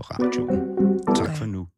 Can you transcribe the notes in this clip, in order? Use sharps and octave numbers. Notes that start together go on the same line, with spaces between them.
B3 F#4 B4 D5
G3 C4 F#4
G3 C4 F#4
G3 B3 E4 A4 D5